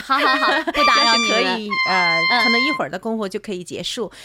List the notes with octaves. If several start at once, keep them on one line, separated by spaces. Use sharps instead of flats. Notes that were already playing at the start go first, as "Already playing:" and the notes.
D#5
D6
C6
C6